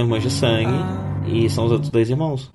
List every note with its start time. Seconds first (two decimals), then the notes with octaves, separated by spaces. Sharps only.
0.09 G2 C#4
0.25 D3
0.41 G2 B3
0.57 D3
0.73 G2 C4
0.89 D3 C4
1.04 G2 C4
1.20 D3 C#4
1.36 G2
1.52 D3